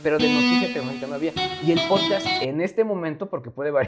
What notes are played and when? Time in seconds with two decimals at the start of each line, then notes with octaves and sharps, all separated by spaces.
0.20 B3
1.37 F#4
1.77 E4
1.96 E4
2.26 F#4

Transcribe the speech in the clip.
pero de noticia tecnológica no había. Y el podcast en este momento, porque puede